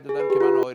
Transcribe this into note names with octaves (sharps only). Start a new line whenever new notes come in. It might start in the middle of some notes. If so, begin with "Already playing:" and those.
G#4
B4
G4
F4